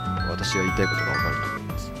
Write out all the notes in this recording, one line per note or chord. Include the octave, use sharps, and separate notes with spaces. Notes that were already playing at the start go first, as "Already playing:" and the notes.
Already playing: E6
G6
C#6 C#7
F#6 C#7
B6
D6 A6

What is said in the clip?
私が言いたいことが分かると思います。